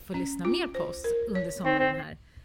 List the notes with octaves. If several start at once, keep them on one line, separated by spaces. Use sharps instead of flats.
C#4
F4
C5
A#4
C#5
C4 D#4
C4